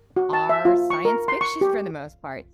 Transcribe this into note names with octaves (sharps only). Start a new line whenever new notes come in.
F#4
A5
E5
F4
C#6
A#4
C6
C#6
G4